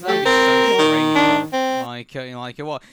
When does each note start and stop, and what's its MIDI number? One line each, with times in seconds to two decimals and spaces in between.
0.08 0.19 57
0.08 0.24 67
0.25 0.68 60
0.25 0.97 70
0.79 1.48 51
1.15 1.38 62
1.52 1.81 60